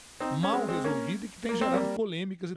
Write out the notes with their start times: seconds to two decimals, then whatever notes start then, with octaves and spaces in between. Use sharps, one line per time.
0.20 C4 D#4
0.43 C#4
0.52 G#3 C4
0.69 G#3 C4
0.84 A#3 C#4
1.49 A#3
1.61 C4
1.73 G3 A#3